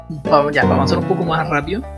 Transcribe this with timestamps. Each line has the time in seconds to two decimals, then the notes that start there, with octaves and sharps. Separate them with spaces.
0.25 A3 C#5 D5
0.62 F#2 B2 D3 A#4 C5
1.01 C#3 E3
1.22 D2